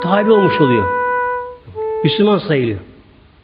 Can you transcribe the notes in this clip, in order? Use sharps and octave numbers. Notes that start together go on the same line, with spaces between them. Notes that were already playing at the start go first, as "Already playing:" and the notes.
Already playing: B4
B4
A4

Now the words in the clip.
tabi olmuş oluyor. Müslüman sayılıyor.